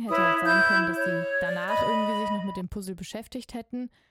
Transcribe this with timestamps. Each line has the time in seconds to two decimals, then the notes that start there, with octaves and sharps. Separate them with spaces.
0.09 E4 B4 C#5 D#6
0.44 E4 G6
0.95 C#5
1.46 D5
1.69 D#5 B5